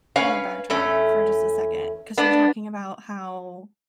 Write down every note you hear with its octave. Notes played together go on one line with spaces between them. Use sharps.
C#4 B4 C#5 F5
E2 A3 C#4
B3 D4